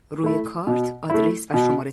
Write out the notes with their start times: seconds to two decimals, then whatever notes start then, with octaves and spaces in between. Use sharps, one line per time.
0.23 A3 E4
0.67 B2
1.10 A3 E4
1.54 B2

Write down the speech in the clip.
روی کارت آدرس و شماره